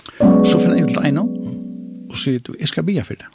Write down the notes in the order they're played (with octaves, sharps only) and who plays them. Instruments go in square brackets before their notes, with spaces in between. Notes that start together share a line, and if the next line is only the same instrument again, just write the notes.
[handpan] F#3 G#3 B3 C#4 C#5 D5